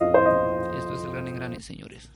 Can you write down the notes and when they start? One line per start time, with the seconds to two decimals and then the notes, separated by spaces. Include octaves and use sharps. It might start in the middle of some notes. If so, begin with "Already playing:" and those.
Already playing: F2 F3 D#5 F5
0.14 C5
0.26 D#5